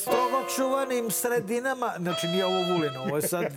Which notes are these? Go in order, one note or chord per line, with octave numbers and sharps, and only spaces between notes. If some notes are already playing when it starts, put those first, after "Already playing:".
B3 F4 C#5
E5